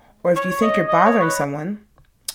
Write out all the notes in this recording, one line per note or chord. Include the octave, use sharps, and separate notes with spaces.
C#5
D#5
D#5
C#5
B4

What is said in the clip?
or if you think you're bothering someone,